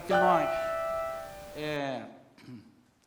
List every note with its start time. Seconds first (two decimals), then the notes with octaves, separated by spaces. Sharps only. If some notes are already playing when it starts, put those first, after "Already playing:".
0.11 D5 E5 G5 F#6